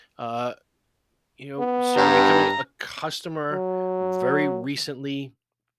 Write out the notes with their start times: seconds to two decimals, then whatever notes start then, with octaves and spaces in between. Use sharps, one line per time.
1.59 B3
1.96 G2 A#5
3.52 F#3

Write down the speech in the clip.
Uh, you know, started becoming a customer very recently